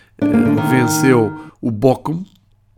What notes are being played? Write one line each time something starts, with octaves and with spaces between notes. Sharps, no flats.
D4
A#3
D3
D#3